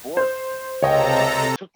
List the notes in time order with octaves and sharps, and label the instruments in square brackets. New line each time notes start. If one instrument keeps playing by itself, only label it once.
[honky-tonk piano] C5
[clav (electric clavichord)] C#2 [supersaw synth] C3 A4 A#5 [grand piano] C#5 D#5 G5